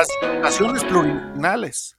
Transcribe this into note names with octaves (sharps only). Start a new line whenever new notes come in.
C#5
E3 B3 D#4 D#5
D#5
C#2 C#5
B2 F#3 C#4 E4
C#2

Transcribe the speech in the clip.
Las diputaciones plurinacionales